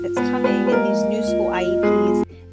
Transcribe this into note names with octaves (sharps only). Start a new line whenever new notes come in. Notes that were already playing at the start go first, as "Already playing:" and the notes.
Already playing: F4
G#3 B3 B4
G#3 B3 B4
B4
A#3 A#4 D#5
D#5
F4
F4
G#3 B3 G#4